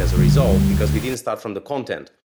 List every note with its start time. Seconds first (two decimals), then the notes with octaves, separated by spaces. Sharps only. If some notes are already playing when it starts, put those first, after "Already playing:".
Already playing: A#1
0.16 D3 G#3
0.27 G3
0.39 F3
0.44 D2
0.50 G3
0.70 D2